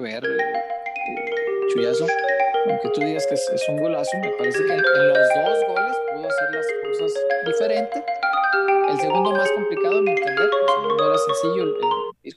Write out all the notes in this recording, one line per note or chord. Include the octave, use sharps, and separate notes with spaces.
A#4 G#6
G5 A#6
F5
F5
G5 C7
D#7
G5
D#7
A#4 C#7
C7
A#4 A#6
G4
G4
A#4
A#4
G5 G#6
G#6
C#5 A#6
G5
A#4
F5
G#4
F5 C7
C#5
C5
C5
D#5 D#7
D#5
C5
G5 A#6
G#4 C7
G#4
A#6
G4 G#6
F5 G#6
G6
C5 F6
C5 G6
D#5 G6
G5
A#4
G5
G5 F6
A#4
F5
C#5
F6
F5 G6
A#4 A#6
G#4 C7
G#4
G#4
C#5
F5 G#6
A#4
C#5
F5
F5
F5
G5 F6
G5 D#6
G6
G4 F6
G4 G5
G5 G#5
C5 G5
A#5
G4 G#5
C6
C#5 G6
G#4 C#7
G#4
G4
G4
F5 D#7
C7
F5
G#6
G#4 F6
C#5 C#6
F5 C6
A#4
C#6
C#5 D#6
A#4 D#6
C#5 C#6
A#4
G#4
G#4
A#5
A#4 C6